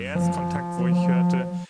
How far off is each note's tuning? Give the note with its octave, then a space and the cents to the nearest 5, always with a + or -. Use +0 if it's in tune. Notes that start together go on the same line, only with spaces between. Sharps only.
F3 -10
F3 +20